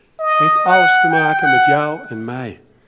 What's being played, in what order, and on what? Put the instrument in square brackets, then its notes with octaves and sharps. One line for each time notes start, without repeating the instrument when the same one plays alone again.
[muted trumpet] D#5
F#5
G5
F#5